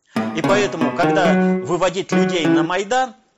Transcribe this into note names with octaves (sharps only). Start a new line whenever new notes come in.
A2
C#3
B2
B2
D#3
F#3
F#3
E3